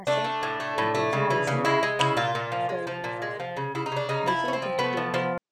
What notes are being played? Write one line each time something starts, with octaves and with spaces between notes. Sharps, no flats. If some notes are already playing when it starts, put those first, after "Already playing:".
A3 D4
A3
A2
A3
A2
A3
C#3
E3
C#3
G#3 E4
G#3
C#3 E4
A#2 F4
A#2
F3
G#3
F3
A#2
G#3
F3
C#3
C#3 E4
D#4
C#3 D4
C#3 D#4
F3 E4
A3
C#4
C4
F3
A3 B3
F3
F3